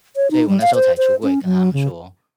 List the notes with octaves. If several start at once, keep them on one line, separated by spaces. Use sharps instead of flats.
C#5
D#4
G3
F5
C5
C5
C#4
F#3
C#3